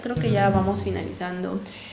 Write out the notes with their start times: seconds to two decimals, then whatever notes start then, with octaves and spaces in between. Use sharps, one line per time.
0.16 D#3
0.26 B2
0.35 E3
0.44 G#3
0.53 F#2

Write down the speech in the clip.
creo que ya vamos finalizando.